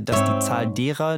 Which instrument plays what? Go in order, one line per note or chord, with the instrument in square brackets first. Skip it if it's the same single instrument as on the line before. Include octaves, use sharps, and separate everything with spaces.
[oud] G#2 C#5 [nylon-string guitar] C4 E5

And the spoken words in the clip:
dass die Zahl derer,